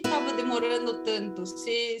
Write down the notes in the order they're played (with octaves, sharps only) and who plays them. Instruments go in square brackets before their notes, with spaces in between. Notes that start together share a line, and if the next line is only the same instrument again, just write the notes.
[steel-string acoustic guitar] B3 E4 F#4 B4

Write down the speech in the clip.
estava demorando tanto, se,